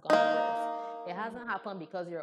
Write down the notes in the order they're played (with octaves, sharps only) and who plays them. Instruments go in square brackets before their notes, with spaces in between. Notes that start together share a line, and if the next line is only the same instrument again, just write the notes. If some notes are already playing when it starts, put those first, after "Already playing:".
[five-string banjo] A#3 D#4